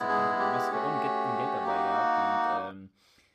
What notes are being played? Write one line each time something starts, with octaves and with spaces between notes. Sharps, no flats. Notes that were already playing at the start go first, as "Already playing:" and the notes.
Already playing: G#3 B3 E4
G#4
G4
A3 C#4 F#4
A#3 D#4 F#4